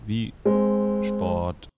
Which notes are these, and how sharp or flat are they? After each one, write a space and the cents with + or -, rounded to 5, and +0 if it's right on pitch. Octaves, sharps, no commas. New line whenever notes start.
G#3 -5 C4 +0